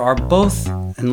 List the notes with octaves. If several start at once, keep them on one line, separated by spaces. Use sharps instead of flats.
B1
A1
F#2